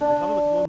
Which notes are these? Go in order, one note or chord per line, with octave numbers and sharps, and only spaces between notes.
D4